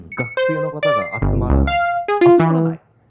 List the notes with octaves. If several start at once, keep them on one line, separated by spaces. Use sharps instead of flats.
C#7
C5
D5
C7
G1
C#2
F5
G#4
F4
E3